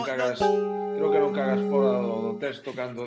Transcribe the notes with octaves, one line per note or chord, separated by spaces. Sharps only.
G3 G#4 G5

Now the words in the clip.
non cagas Creo que non cagas fora do, do texto cando